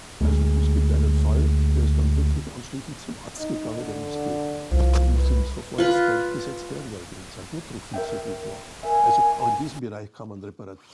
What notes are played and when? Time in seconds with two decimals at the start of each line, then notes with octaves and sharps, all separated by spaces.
0.21 D2 G#3
3.38 D#4
3.77 D3
4.71 C2 F3
5.15 B4
5.78 F4 B4
7.94 A#4 E5 G5
8.83 A#4 E5 G#5